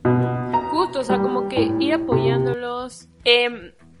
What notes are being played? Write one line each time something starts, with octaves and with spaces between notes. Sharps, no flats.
B2
A#5
G3
A2
C3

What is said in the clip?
Justo, o sea, como que ir apoyándolos, em,